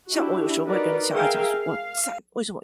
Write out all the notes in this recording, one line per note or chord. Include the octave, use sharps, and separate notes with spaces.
D4 E4 F#4 G4
D#4 F#4 A#4 B4 D5
G#4 A#4 E5 F5 G5 G#5
F5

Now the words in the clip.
像我有时候会跟小孩讲说，我赞，为什么？